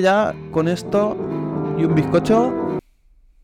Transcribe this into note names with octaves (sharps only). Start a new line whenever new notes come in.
D#2 D#3 G3
A#2 F3 A3
E3 G3 B3 D#4 F#4
D#3 G#3 C4 E4
D#2 D3 G3
G#2 D#3 G#3 C4 F4
G3 B3 E4
D#3 F#3 A#3 D4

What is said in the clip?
ya con esto y un bizcocho.